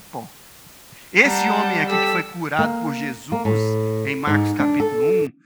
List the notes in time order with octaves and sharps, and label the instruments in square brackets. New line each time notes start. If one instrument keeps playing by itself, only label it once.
[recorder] G3 [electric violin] F#5 [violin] A5 G6 [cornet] A#5
[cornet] G4 [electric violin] A4 [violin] E6 B6
[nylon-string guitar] A#3
A#3
A2
G#2
D4
A4